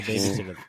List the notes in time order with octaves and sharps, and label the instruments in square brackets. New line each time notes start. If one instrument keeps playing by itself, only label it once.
[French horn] G2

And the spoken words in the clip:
babysitter.